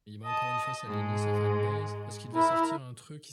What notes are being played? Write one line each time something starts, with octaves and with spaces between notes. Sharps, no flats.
D#5 A5 D#6
G#2 G#3
E4 A#4